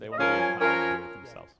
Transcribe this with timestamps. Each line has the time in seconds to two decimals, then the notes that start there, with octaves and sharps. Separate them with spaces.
0.12 D#5
0.18 F3 C#4 A#4 F5
0.38 G#5
0.59 F3 C#4 A#4 G#5
0.80 G#5